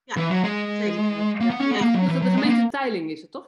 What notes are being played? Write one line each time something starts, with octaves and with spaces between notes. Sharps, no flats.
E3
F#3
G#3
A#3
B3
C#4
B3
A#3
F#3
E3
F#3
G#3
B3
A#3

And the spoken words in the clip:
Zeker. En, uh, ja. ja. en de, de, gemeente Teiling is het toch?